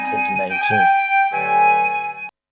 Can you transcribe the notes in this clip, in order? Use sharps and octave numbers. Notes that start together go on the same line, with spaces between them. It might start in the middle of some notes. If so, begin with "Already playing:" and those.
Already playing: G3 C4 D#4 G#5
G5
G#5
G5
G2 D3 F#3 A3 G#5